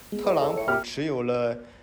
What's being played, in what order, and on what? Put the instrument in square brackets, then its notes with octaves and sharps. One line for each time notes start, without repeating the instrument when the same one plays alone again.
[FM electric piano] G#3 [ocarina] B3
[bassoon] E2 [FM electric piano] B4 [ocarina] D#5
[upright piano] A4 [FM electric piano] D5 E6
[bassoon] A2 [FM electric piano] C#5 C#7 [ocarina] E5
[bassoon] G4 [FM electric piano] A#4 [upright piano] F6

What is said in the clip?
特朗普持有了